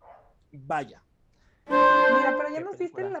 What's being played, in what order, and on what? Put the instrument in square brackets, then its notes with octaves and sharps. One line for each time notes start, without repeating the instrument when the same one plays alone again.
[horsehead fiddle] D4 C5